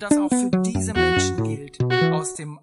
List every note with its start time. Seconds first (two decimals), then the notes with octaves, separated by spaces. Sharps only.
0.11 D4
0.31 B3
0.53 F#3
0.75 F#2
0.95 E2 F#4
1.16 F#2
1.38 A2
1.80 B2
1.90 F#4
2.01 E3